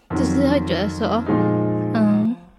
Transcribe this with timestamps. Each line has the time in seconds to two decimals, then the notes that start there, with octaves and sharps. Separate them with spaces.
0.10 F2 D#3 F#3
1.26 A#2 F3 G#3 D#4